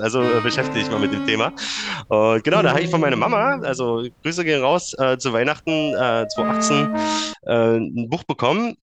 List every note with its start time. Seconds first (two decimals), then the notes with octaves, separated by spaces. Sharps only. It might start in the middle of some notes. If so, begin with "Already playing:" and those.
0.18 A2 D#4
0.54 D3 C4
0.93 C#4
2.53 E3 F3 F#4 C#5
5.68 D#5
6.37 A3 D#5
6.93 D#4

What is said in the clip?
Also äh, beschäftige dich mal mit dem Thema. Und genau, da habe ich von meiner Mama, also Grüße gehen raus, äh, zu Weihnachten äh, 2018 äh, ein Buch bekommen.